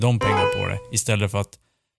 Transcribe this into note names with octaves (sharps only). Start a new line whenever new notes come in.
C4
A4
G#4
B4